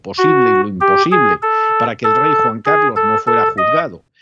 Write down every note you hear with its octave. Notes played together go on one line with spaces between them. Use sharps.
F#4
G4
G#4
A4
A4
G#4
A4
A4
D#5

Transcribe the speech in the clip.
posible y lo imposible para que el rey Juan Carlos no fuera juzgado,